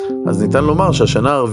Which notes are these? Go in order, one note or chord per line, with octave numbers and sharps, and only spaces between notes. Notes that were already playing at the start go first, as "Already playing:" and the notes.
Already playing: G4
C4
F3
A2
C2
D#3
C3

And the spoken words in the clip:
אז ניתן לומר שהשנה